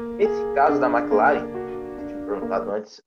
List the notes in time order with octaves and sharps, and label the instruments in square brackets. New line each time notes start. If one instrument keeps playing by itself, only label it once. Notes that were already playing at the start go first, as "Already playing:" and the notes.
Already playing: [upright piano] A#3
G#4
D4
A#3
F#4
D4
A#3